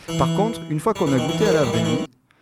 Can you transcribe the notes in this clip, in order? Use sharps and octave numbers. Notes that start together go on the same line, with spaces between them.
E3
G3
E3
D#3
E3
G3
A#3
G#3
G3
E3
D#3